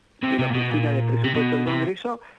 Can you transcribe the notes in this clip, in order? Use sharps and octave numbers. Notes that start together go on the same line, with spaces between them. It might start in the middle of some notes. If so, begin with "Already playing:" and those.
C3
C3
A#2
B2
A#2
C3
B2
C3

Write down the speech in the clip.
y la Oficina de Presupuesto del Congreso